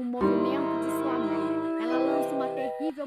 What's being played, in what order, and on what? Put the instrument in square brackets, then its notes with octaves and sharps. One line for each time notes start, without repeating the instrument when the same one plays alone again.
[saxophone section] G#2 D#3 [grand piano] G3 [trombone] E4 [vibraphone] C6
[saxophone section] C3 E3 [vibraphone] B4 D#5 G5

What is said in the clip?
um movimento de sua mão, ela lança uma terrível